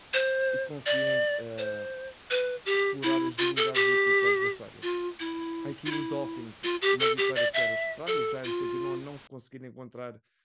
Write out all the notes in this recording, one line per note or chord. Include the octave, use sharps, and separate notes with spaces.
C5
D5
C5
B4
G4
E4
F4
A4
G4
F4
E4
F4
E4
F4
G4
A4
G4
D5
E5
A4
F4